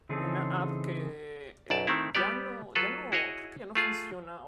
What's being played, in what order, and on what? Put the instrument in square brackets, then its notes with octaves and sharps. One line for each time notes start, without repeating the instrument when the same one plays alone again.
[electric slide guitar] C#3 E3 C4 D#4 G#4 A4
[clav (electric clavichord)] B1 F#2 D5 A5
D#3 A3 C4 E4
G3 B3 G4 D5
F#3 F4 A4 B4
E4 F#4 G#4 C#5 D#5
A3 F4 G#4